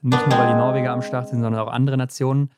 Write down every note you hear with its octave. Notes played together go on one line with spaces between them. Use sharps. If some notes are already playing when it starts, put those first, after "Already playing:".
B3 D4
G#3 C4